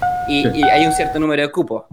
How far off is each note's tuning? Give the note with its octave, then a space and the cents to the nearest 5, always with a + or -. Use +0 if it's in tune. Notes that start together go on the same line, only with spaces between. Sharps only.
F#5 -40
F#5 +30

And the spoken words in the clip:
y, hay un cierto número de cupos.